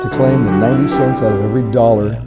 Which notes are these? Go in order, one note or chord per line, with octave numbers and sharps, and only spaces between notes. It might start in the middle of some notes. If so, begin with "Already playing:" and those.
Already playing: F#4
D2 D3 F#3
G4
F#4
E4
C3 G3 C4 G4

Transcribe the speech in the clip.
to claim that 90 cents out of every dollar